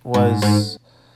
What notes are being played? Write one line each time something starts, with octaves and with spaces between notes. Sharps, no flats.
G#2
G#2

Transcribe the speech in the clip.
was